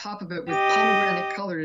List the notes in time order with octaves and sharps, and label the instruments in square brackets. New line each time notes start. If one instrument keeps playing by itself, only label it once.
[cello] G4 D#5